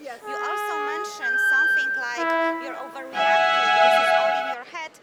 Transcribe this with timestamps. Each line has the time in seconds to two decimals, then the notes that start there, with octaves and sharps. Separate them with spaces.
0.24 G#4
1.23 G6
2.18 E4
3.13 E5 F#5 G#5